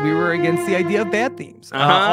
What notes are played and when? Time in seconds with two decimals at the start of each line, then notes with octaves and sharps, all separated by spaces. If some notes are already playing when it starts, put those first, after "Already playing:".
Already playing: G#2 E3 G#4
0.33 F4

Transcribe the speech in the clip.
We were against the idea of bad themes. Uh, Uh-huh.